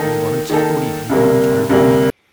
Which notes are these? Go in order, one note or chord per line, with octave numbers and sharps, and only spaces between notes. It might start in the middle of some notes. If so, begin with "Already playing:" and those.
Already playing: D#3 A#3 D#4 A4
D#3 A#3 D#4 A4
D2 C3 G3 A#3
D2 C3 G3 A#3